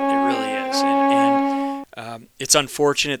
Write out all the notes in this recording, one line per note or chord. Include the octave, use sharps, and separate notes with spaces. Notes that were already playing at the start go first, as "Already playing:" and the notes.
Already playing: C#4
C4
C#4